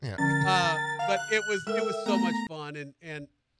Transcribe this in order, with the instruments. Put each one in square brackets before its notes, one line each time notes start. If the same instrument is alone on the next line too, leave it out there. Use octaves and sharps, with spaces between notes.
[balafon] D3 F3 C#4 [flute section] A#4 G5 A#5 [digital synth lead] A6
[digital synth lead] F5
F#6
[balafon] G#3 A4 A#4 [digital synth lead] E5 [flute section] G5
[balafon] A3 B3 [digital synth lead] A#5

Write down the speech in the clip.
Yeah. uh, but it was it was so much fun, and and